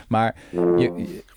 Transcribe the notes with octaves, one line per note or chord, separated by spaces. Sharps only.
F2